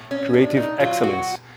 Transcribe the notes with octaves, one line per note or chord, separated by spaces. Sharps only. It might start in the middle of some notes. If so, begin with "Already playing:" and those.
Already playing: A2
C#4
A2 D4
D#4
F#3 F4
F#4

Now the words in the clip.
Creative Excellence,